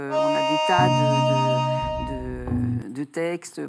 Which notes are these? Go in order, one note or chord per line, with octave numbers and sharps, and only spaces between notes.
D#4
C3 A#3 D4
D#1 B1
F#2 A#2 B3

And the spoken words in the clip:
on a des tas de, de, de- de textes.